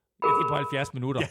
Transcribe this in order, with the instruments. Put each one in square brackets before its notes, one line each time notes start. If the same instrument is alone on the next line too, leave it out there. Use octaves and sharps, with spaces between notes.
[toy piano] G#4 A#4 B5